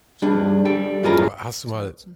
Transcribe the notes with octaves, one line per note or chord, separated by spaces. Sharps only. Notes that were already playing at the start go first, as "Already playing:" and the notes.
G3 D4 G#4
G3 A4 G5
F#2 E4 F4 G#4 B4 A#5